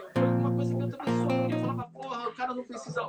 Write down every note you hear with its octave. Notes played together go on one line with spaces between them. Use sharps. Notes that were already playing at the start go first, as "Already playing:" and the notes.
A#2 F3 C4
A#2 F3 A#3
C4
D#4